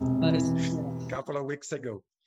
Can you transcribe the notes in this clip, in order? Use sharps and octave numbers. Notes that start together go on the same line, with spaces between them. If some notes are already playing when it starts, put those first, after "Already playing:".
Already playing: E1 C3
E3